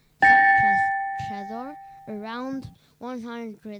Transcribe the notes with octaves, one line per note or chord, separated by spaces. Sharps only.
G5 A6 A#6 C#7